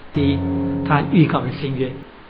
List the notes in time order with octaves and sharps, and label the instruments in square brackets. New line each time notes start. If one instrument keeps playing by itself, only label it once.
[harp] F#2 C#3 E3 F3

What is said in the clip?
第一，他预告了新约。